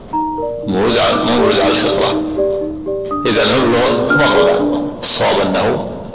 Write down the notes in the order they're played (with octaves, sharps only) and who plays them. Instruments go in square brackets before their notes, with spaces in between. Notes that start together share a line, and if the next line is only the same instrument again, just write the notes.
[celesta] D#4 A#5
A#4 D5
D#4
A#4 D5
D#4 D6
G4 D5
D#4
G4 D5
D#4
G4 D5
D#4
G4 D5
D4 D#6
G#4 D5
D4
G#4 D5
D4 F6
G#4 D5
D4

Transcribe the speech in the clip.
مولود على مولود على الفطرة؟ إذا نبلغ مرة الصواب أنه